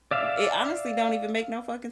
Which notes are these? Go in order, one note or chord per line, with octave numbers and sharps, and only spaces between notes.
D5 E5 F5 D6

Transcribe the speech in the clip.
It honestly don't even make no fucking